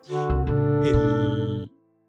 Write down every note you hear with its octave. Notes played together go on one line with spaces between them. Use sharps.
D3 F#4
C2
A2 C#3 D4 A4
B2